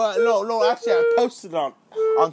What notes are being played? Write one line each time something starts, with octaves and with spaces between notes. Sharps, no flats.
A#4
B4
A#4
A4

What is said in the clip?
uh, no, no." Actually, I posted on on